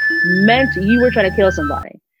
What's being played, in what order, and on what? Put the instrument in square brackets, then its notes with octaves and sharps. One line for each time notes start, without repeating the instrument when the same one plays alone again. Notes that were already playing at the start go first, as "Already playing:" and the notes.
Already playing: [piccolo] A6
[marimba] E4
D3
E2
E3
[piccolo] G6
[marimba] A3 [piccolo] A6
[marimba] E2
[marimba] B2 [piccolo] G6
[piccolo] E6